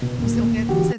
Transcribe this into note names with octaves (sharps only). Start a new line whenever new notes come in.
B2
D2 A2 A#3
D3 E3 F#4 G4